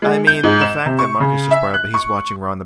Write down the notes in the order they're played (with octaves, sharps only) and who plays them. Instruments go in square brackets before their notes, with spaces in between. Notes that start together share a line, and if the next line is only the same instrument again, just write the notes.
[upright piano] G#3
G6
G#2
E7
C3
C#6
C#3
E5
F#6
C#6